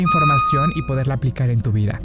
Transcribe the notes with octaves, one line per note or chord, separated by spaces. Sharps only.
D#6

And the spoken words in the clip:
información y poderla aplicar en tu vida.